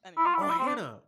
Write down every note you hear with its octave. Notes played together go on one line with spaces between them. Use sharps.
E4
F4
E4
D4
E4
C4
D4